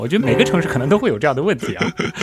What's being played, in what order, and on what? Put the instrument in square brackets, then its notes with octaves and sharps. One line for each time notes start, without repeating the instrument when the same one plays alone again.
[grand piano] E2 D3 G3 C5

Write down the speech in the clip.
我觉得每个城市可能都会有这样的问题啊。